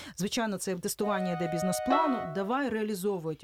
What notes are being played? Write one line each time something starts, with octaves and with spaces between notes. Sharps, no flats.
D#5 F#5
F#4 E5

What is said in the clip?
Звичайно, це тестування йде бізнес-плану. Давай реалізовують.